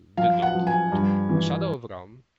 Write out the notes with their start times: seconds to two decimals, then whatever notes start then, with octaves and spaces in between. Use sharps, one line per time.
0.17 F3 F5
0.42 F#5
0.55 F3
0.67 G#5
0.92 G2
1.29 E3